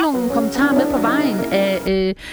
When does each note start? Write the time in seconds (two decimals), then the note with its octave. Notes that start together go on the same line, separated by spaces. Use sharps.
0.14 F#3 B3
0.30 C#3 C#4
0.55 B3
0.61 D4
0.72 C#4
0.76 D4 E4
0.96 F#3
1.07 D#4
1.17 C#3
1.38 A#3 E4
1.58 G3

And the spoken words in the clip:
nogle kommentarer med på vejen af øh,